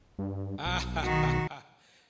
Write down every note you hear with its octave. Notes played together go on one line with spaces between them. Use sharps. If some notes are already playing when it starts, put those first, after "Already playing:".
G2
B1
D#3 F#4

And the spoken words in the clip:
Ah,